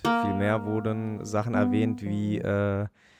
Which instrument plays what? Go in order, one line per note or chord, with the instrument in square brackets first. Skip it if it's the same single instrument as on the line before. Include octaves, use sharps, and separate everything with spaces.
[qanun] A#3
[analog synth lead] B3
F3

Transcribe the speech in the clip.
Vielmehr wurden Sachen erwähnt wie, äh,